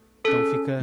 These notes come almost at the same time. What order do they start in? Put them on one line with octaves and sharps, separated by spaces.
G#4 A4 C#4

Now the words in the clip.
Então fica.